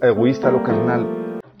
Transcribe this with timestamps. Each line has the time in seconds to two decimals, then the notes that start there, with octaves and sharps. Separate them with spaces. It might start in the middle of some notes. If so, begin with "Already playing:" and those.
0.16 A3 C4
0.43 G3 A#3
0.69 F3 A3